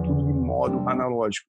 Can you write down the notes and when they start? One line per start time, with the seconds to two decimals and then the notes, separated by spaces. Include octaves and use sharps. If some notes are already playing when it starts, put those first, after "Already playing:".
Already playing: E2 D3 F3
0.67 C3 G3 A#3 D4